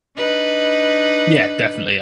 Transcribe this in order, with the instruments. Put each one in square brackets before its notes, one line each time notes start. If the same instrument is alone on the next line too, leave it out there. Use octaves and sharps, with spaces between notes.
[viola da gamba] D4 D#4 B4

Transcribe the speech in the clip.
Yeah definitely.